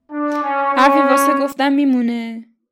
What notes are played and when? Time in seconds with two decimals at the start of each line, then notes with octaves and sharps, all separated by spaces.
0.12 D4
0.43 C#4
0.73 C#4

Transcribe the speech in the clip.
حرفی واسه گفتم میمونه؟